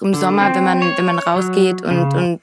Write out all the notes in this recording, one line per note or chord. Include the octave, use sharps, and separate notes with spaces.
D3
C4
C#5
F#3
C#3